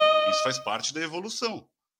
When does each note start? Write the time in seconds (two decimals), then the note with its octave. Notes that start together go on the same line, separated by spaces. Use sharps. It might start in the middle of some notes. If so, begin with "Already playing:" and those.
Already playing: D#5